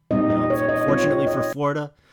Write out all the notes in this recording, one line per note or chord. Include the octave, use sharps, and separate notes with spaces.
A#2 G3 C4 D#4 D#5
D#5
C#5
D#5
G3 C4 F4 C#5
C#5
D#5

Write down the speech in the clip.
You know, f- fortunately for Florida,